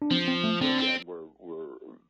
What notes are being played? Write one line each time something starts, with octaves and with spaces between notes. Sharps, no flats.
D4
F3 C4
C4
A3
D3 C4
C4